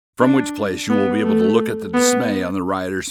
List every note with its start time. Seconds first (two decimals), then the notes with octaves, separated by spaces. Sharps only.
0.21 D4
0.89 B3
1.24 A3
1.93 B3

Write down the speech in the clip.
from which place you will be able to look at the dismay on the rioters'